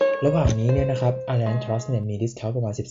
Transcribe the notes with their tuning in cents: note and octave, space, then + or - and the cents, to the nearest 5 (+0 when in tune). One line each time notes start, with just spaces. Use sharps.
C#5 -25
C5 -5
G#3 +25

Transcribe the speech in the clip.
ระหว่างนี้เนี่ยนะครับ Alliance Trust เนี่ยมี discount ประมาณ